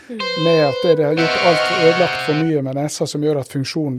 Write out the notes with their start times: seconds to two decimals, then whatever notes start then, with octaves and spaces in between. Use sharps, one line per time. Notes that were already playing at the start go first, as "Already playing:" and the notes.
0.20 B4 C5
1.18 C5 D#5 E5 F#5 C#6 F6